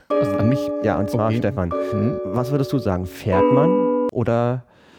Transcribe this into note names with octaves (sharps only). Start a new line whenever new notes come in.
D4 G#4 D5 D6
C#4 F#4 A4 D5 D6
B3 D4 G#4 B4 B5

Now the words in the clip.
Was an mich? Ja, und zwar, Okay. Mhm. Stefan, was würdest du sagen? Fährt man oder